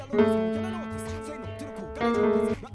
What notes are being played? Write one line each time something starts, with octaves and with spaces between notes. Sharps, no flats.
G#3
A3
A#3
G#3
A3